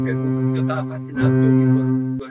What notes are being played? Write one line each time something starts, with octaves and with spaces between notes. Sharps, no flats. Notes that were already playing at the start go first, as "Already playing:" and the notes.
Already playing: C3
C3